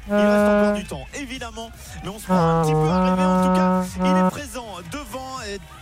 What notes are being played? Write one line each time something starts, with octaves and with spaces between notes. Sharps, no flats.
G#3
F#3
E3
D#3
F#3
F#3
F#3